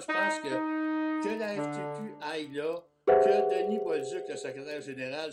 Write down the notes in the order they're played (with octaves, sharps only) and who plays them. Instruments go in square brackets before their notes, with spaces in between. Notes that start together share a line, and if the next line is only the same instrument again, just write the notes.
[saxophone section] D#4
D#4
D3
[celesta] G4 G#4 B4 C5 E5 F#5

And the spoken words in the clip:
je pense que que la FTQ aille là, que Denis Bolduc, le secrétaire général,